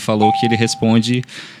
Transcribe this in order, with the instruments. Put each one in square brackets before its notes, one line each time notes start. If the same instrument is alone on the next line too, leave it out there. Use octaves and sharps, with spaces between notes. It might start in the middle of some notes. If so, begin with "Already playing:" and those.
[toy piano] G5